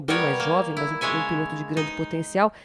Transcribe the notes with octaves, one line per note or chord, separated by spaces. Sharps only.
G3 B3 A#4 C#5
A#3
E4
C#3 G#3 C#5 E5 G#5
D#4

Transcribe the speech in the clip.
bem mais jovem, mas um, um piloto de grande potencial,